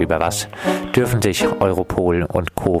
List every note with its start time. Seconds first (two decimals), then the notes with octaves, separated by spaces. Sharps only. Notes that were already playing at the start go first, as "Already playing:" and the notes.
Already playing: B2 F#3 D4 G#4
0.27 G#2
0.64 F#3 D4 F#4
1.02 B2
1.40 G#3 B3 D#4 A#4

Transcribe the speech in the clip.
Über was dürfen sich Europol und Co.